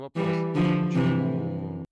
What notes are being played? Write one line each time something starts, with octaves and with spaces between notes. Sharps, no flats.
E3 G3
D3 F3
C3 E3